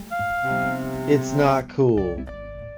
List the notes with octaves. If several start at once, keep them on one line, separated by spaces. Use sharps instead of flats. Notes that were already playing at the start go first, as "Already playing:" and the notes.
F5
C3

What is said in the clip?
It's not cool.